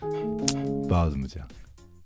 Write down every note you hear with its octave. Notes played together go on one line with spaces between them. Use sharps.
D#3 G#4
A3
C#3
G#3